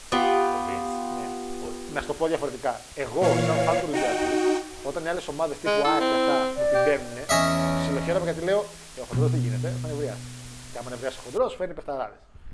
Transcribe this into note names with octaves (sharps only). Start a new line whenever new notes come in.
B3 F4 G4
A#2 E3 C#5 F5
D#4 F#4 G5
G#3
E4 A4
C4
D5
G4
E2 C#4 D#5 E5
B2 B3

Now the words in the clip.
Ο Βίντς. Ναι. Όχι. Να σου το πω διαφορετικά. Εγώ, σαν φαν του Ολυμπιακού, όταν οι άλλες ομάδες τύπου ΑΕΚ και αυτά μου την παίρνουν, ψιλοχαίρομαι γιατί λέω: ε, Ο χοντρός δεν γίνεται, θα νευριάσει. Και άμα νευριάσει ο χοντρός, φέρνει παιχταράδες.